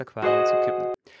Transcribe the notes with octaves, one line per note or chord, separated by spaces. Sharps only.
F#4 G#4 C5 D#5 F#5